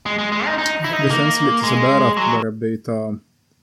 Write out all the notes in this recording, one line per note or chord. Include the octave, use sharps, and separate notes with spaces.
G#3
G#3
G#3
D#4
D#4
E4
D#4
A#3
G#3
F#3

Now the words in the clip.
det känns ju lite sådär att börja byta